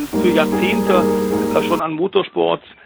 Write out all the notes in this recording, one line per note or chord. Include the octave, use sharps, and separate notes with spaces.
G#2 G3 A#3
G#2 G3 A#3 G#4
G#4
G#2 G3 A#3 A#4
G#2 G3 A#3 G#4